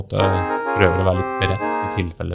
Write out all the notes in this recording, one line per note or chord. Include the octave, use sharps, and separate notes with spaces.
C4 D#4 G#4 A#4
C5
A#4
C#4 F4 G#4
C4 G4 C5
A#3 D#4 G#4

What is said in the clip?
måte prøver å være litt beredt i tilfelle